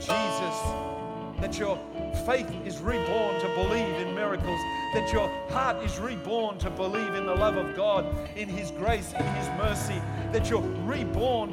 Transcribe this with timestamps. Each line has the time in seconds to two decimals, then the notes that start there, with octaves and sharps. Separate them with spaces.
0.09 A3 D#5
2.90 A#4
4.45 A#5
6.95 G4
9.15 C#2 F#5
9.80 G#2
10.63 F#4